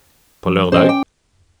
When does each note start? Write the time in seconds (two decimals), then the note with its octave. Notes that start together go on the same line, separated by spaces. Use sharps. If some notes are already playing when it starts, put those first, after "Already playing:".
0.45 F3
0.72 C#4 C5 D#5 G5
0.89 G5 D6